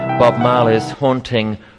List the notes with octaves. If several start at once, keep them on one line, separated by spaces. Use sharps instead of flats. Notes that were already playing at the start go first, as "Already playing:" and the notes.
Already playing: C2 E3 E5
G5
D#3 F#5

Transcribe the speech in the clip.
Bob Marley's haunting